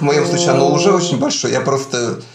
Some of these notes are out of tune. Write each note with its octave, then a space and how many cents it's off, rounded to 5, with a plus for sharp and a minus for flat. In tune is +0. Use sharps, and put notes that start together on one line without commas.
F3 -10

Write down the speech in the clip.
в моем случае оно уже очень большое, я просто